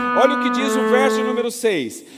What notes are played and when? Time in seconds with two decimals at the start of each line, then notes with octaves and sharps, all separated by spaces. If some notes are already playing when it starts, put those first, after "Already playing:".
Already playing: B3
0.58 A3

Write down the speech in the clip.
Olha o que diz o verso número 6.